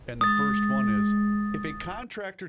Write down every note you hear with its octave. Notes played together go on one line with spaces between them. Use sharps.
G#3 D#6 A6